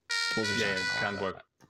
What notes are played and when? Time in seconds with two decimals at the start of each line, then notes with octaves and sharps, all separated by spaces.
0.10 A#4
0.43 B4
0.76 B4